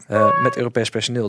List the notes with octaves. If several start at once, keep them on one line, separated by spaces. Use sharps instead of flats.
C#5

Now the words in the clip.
Eh, met Europees personeel.